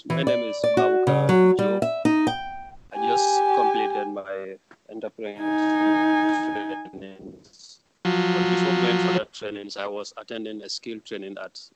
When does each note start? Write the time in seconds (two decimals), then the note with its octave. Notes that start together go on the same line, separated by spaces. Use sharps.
0.10 E3
0.27 D5
0.64 D5
0.77 F#4
1.07 C#3
1.29 F#3
1.59 G3
1.82 E5
2.05 D#4
2.27 G5
2.96 G4 G#5
5.41 D#4 G#5
8.05 F3 F#3